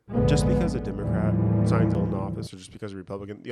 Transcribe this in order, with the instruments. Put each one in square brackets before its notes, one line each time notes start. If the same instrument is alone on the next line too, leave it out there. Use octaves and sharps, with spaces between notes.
[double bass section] F1 A#1 G#2 D3 G#3 B3
D#2 A2 D3 E3 F3 G3